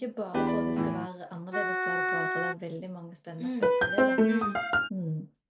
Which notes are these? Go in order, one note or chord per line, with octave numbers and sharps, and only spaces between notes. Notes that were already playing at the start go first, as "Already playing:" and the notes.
E2 D4 G4 B4
D5 B5
A2 E3
F#4
B4
G6
C4
A3
D#6
F5
F6